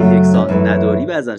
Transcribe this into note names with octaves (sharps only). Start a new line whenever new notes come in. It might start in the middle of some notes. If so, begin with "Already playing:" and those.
Already playing: F#2 C#3 F#3 A3
C#4
F#2 E3 A3